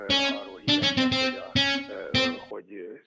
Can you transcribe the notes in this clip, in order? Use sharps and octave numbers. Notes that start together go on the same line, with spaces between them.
C#4
D4
C#4
C4
C4
C#4
C4